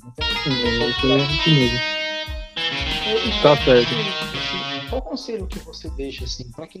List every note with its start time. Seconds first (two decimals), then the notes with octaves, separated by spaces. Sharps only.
0.21 A#4
0.36 G#4
0.51 B4
0.66 A#4
0.81 F#4
0.99 F#4
1.19 E4
1.29 E4
1.39 D#4
2.57 E3
2.72 C#3
2.87 D#3
3.02 D#3
3.16 F#3
3.31 G#3
3.46 A#3
3.60 D#3
3.75 D#3
3.86 E3
3.96 D#3
4.34 C#3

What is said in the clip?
Não tem, não tem é, como tirar isso. Mesmo. É, e qual tá conselho que você qual conselho que você deixa assim para quem